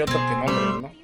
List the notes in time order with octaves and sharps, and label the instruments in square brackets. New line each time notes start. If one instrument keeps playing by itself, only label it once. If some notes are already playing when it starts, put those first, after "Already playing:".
[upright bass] B2 [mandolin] C4 G#4
[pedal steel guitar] G3 A3 [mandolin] C5 E5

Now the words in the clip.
otro que nombren, ¿no?